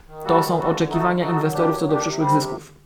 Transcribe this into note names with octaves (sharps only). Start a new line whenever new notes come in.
D#3
G3 A#3 F#4 A4
D#3
G3 A#3 F#4 A4
D3
A3 D#4 F#4 A4
D3
A3 D#4 F#4 A4
F#3
A#3 D4 G4
F#3
A#3 D4 G4
C3
G3 C4
C3